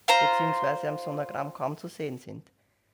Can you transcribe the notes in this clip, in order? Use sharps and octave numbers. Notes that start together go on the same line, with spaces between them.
F4 C5 A#5